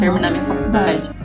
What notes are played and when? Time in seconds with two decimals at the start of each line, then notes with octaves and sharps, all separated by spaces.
0.16 C3 D#4
0.24 D4
0.31 C#4
0.39 D4
0.46 C#3
0.65 D4
0.73 C#3 D#4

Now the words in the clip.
terminar minha faculdade.